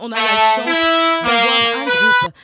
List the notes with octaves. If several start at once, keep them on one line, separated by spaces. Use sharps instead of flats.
A3
E4
A#3
B4